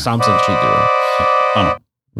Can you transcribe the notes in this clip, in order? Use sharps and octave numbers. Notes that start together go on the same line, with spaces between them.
C5 D5 D#5 F#5 B5 D6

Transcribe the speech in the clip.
sám, sám se že jo? Ano.